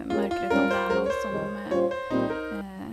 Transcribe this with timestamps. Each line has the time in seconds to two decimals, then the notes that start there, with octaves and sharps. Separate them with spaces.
0.10 G#3 C#4 F4 G4 A#4
0.31 F4
0.50 G#2 G3 C#4 A#4
0.71 C5
0.90 G#3 C#4 G#4 A#4 C5
1.06 C#5
1.10 C5
1.31 F2 C3 D#3 G#3
1.70 A#2 G3 C#4 F4 C5 C#5
1.91 C5
2.10 A#2 G3 C4 D#4
2.30 A#4